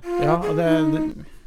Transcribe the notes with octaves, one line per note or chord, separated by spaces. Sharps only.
F4
G#4
D#4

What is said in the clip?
Ja, og det, det,